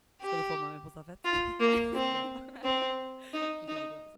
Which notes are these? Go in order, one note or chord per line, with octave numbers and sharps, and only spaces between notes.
G4
F4
A#3
C4
C4
D#4
D#4